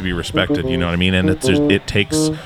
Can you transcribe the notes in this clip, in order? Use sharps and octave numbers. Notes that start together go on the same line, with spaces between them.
D#3
D3
C3
D#3
C3
D3
D#3